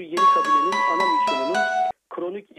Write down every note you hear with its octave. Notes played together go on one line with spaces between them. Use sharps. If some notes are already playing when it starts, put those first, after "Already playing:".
C#5
C#5
B5
B5
E5
F#5